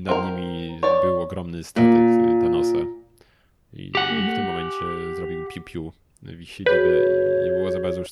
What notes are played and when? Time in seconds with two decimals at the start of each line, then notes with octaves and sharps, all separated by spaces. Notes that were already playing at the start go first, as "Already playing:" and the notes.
0.09 C4 A#4
0.83 C#5 D5
1.76 A#2
3.95 G4 F#5
6.66 F#4 G#4 B4 C#5 G6